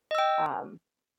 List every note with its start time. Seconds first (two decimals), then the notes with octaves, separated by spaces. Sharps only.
0.11 D#5
0.15 E6
0.18 G5